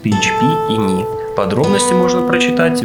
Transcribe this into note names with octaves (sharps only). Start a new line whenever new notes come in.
A4
B3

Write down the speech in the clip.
PHP и NI. Подробности можно прочитать